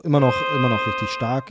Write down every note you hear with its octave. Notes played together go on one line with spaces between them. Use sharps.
C5 D#6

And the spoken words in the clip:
Immer noch, immer noch richtig stark.